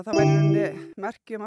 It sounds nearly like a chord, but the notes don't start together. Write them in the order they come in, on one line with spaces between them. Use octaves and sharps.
E4 G4 D3